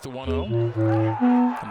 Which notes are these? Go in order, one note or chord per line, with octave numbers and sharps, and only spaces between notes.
E2
A#2
A2
B3